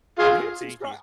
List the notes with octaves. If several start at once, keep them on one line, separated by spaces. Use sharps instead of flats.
F4 G#4